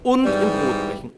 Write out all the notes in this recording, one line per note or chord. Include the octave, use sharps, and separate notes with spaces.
G#2 E3 G3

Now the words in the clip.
und im Brotbrechen